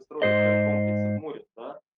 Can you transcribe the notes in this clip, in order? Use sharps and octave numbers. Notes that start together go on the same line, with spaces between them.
G#2 C5 D#5